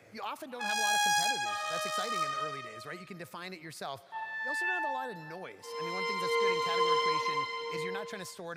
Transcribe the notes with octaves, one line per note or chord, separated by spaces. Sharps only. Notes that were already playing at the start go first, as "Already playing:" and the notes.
G#5
D#5
A5
A#4 C6